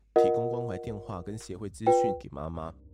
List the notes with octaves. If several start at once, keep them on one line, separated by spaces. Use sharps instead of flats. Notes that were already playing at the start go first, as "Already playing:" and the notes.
F4 A#4 D#5 F#5
F4 B4 G5